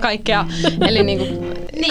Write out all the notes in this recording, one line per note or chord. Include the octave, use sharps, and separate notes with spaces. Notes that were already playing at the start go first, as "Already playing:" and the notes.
E3
E3
G2
C4
F3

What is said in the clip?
kaikkea. Eli niin kuin Niin.